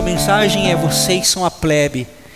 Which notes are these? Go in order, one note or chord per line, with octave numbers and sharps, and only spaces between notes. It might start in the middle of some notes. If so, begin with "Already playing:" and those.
Already playing: A3 D4
D3
A3
D3 C4
A3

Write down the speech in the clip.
A mensagem é: vocês são a plebe,